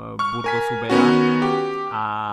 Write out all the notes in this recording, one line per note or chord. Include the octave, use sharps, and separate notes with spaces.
C#6 F6
A#4 G#5 B6
D#3 B3 C#4 F#4
G4